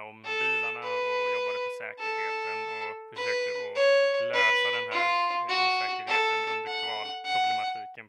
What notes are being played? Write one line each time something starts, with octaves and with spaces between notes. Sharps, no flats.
A4
B4
A4
B4
C#5
B4
F4
F#4
A4
F#5
F#5